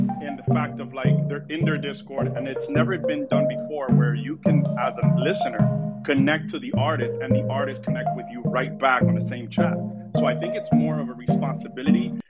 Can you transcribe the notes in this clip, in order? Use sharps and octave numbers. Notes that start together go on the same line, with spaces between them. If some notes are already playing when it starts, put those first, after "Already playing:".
Already playing: C3 G3 A#3
G5
F5
C3 G3 A#3
D3 F3 G#3 D#5
D3 F3 G#3
C3 D#3 A#3 D5
D5
A#4
C3 D#3 A#3 D5
C5
D3 G3 A#3 D#5
D3 G3 A#3
D3 F3 G#3 D5
D#5
F5
D3 F3 G#3 D#5
D#5
F5
C3 D#3 G#3 D#5
C3 D#3 G#3
A#2 G#3 D5
A#4
A#2 G#3 C5
C5
D#3 G#3 D#5
F5
D#3 G#3
A#2 F3 G#3
A#2 F3 G#3 F5
D#3 A#3 D#5
D#5
D#3 A#3 F5
D#3 G3 A#3
D#3 G3 A#3